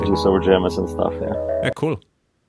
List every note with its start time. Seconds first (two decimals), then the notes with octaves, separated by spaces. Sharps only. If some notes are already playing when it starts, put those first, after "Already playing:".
Already playing: E2 D#3 G#3 B3 D#4 A#5 C#6
0.12 G#5 B5
1.08 B4
1.21 C#5
1.34 D#5
1.48 C#5 E5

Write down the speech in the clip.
messages over JMS and stuff. Yeah. Yeah, cool.